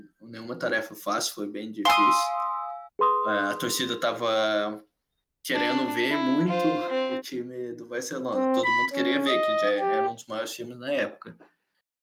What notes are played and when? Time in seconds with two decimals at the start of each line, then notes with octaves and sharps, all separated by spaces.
1.85 F5 G#5 C6 D#6 E6
2.99 G#4 B4 C6 D#6
5.54 D4
6.11 E4
6.48 F4 C5
6.90 C4
8.34 C4
8.64 B5
8.94 C#4
9.27 D#5
9.79 G4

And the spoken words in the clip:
nenhuma tarefa fácil, foi bem difícil. É, a torcida estava querendo ver muito o time do Barcelona. Todo mundo queria ver, que já era um dos maiores times na época.